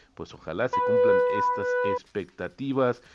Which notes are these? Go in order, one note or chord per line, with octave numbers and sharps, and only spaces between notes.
B4